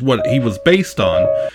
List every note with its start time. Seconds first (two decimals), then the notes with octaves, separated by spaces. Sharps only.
0.19 D#5
0.28 C#5
1.03 C#5
1.13 D#5
1.25 C#5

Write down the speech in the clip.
what he was based on,